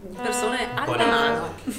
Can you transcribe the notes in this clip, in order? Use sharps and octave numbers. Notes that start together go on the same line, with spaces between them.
B3
A#3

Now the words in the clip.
persone alla mano.